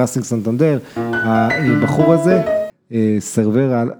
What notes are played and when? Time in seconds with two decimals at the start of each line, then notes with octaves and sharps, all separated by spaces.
0.96 A#2
1.13 F#6
1.35 F5
1.50 B6
1.67 D3
1.81 C#3
1.99 E4
2.30 A3
2.46 D#5